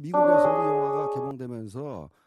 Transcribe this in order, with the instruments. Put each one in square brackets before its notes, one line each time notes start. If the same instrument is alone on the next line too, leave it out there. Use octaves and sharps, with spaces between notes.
[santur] D4
C#5
D#5
G#4